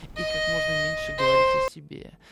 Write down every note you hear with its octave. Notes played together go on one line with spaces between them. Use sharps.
D#5
C5